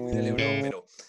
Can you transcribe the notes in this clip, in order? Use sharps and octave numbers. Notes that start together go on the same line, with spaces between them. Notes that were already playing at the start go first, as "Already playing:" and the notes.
Already playing: B2
A2
A2 C#3